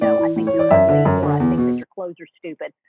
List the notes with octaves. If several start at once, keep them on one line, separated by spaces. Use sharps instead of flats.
A2 D5
E3
A2
C#5
E3
D5
F#2 E5
D3
F#2
D3
E2
B2